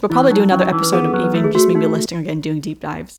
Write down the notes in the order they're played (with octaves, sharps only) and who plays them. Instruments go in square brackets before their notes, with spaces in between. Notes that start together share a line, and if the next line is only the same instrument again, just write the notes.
[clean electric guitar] E3 [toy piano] E4
[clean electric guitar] F#3 [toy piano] D#4
[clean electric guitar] F#3 [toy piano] C#4
[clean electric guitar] E3 [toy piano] D#4
[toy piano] B4
[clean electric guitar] B3 [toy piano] G#4
[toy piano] A4
[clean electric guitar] F#3 [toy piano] B4
[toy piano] B4
[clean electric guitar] A3 [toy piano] A4
[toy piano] G#4
[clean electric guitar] A3 [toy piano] F#4
[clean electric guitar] A3 [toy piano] D#4